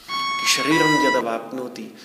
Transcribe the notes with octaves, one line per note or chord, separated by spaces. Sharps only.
C#6
B5